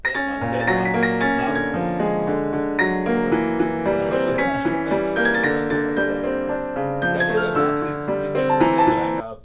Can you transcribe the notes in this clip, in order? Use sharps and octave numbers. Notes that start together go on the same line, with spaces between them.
A#6
C#4 A6
A#2
A6
F#3 A#6
B6
A#3
A#6
C#4 A6
G#6
D3
G#6
F3
G#3
D3
D3
F#3 A#6
A#3
E3
E3
G3
C4
C#4 B6
E3
G3
A#3 G6
G#6
A6
D3 A#6
D3 A6
G3 G6
C4
D4
C#3
F3 G6
G#6
A3
F6
D3 E6
D3
G3
C4
A5
E3 A#5
A5
E3